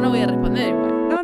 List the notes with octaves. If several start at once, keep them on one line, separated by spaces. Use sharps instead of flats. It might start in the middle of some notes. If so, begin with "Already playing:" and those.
Already playing: B2 G#3 B3 C#4 F#4
A3 E4 A4 C#5